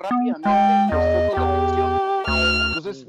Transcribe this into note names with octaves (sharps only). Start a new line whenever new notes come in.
B3
G#3 G5
E2 D#5
E2 G4
D2 F6